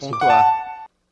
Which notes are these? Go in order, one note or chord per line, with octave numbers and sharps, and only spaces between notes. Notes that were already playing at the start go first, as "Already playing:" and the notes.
D6
F#5
A5